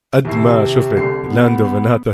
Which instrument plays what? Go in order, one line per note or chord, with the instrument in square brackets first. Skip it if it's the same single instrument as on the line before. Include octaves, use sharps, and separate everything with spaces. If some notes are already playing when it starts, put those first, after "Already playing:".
[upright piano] D#2 E4 C7 [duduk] C3
[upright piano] C2 D3 C7
[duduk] B3